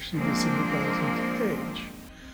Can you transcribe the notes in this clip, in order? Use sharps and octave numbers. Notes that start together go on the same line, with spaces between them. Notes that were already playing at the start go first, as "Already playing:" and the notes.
F3 G#3 A#3 C4 D4